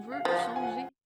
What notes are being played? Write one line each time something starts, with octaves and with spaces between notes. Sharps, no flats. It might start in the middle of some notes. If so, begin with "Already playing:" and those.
Already playing: F#5 G#5
F5
F3
F#5
G#5
F#5